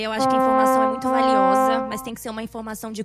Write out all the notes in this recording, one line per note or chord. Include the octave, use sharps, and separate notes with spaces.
C4
C4